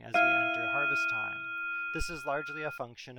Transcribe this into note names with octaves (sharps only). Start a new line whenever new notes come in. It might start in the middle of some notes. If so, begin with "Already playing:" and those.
E4 F5 F6 D#7